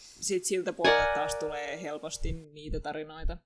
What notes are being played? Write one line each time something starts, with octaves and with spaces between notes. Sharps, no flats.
A#4 D5 F#5 G#5